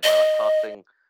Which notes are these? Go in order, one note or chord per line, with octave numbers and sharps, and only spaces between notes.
D#5